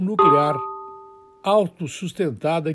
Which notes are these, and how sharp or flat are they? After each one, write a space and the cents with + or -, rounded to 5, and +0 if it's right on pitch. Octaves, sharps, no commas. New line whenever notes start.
G4 +0 A5 +0 D#6 -5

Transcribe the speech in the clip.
nuclear autossustentada